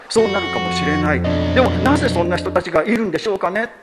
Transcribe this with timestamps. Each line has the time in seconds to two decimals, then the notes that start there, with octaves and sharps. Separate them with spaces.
0.18 F2 F#4
1.24 B2 F#3 D4 D5 D#5